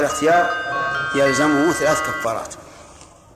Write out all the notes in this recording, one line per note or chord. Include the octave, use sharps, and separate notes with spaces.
D#6
G6
D#6
C#6
F6
B6
D#6